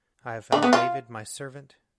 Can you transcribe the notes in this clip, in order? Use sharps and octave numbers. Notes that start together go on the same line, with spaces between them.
D3
B3
F4